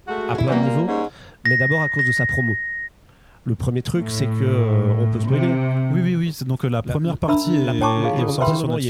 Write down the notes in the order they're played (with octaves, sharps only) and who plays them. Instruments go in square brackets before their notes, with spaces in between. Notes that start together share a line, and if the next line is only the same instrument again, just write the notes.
[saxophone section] G#3 A3 F#4
[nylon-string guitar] E4 G#4
[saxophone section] F#2 E3 [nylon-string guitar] G3 A#3
[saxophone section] A#2 F5
G#2 C#4
[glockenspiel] A#6
A#6
[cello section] A2
C3
[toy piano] D4 A#4 E5 A#5 B5 E6
C#5 G5 A5 A#5 C#6 D6
F4 G#4 F5
F4 A4
A#4 B4 E5 G5 B5 C6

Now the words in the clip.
à plein de niveaux, mais d'abord à cause de sa promo. Le premier truc, c'est que euh, on peut spoiler. Oui, oui, oui. C'est donc euh, la, La- première partie la- est, est sortie sur moment, il y